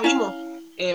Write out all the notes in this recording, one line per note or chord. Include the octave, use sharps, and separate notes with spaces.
C#4 E4 F5